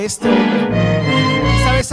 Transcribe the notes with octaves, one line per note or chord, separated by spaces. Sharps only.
G#3 A#3 B3 D4 G#4 B4
A1 D#3 F3 D#5
G#2 D3 D#3 C4 C5 C6
A#1 C#5 F#5 C6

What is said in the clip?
este hombre. Y sabes